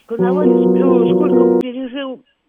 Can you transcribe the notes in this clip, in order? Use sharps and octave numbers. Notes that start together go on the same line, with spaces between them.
F#3
B3 F4 A#4
F#3
B3 F4 A#4
F#3
B3 F4 A#4